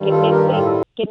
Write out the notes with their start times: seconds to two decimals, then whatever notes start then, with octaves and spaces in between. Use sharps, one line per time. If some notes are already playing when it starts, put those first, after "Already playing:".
Already playing: G2 D#3 G3
0.10 F4 A4
0.31 G4 A#4
0.51 A2 G3 F4 A4